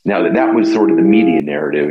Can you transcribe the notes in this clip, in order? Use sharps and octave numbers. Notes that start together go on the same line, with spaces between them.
E4
E4
G4
G#4
F4